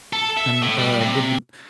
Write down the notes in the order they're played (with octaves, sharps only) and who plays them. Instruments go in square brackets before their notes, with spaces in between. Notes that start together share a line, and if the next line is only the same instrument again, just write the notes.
[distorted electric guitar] A4
E5
A2
G3
C3